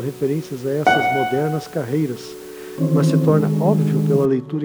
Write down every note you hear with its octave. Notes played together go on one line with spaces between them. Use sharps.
F#5
D#3 E3 C4 C#4
D3 D#3 G#3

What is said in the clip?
referências a essas modernas carreiras, mas se torna óbvio pela leitura